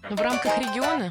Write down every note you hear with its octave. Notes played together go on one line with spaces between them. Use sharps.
D#4
C#5 D5 E5 F#5
D#4 G#4 A#4 C5
C5 G5
D5 E5 F#5 B5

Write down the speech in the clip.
В рамках региона?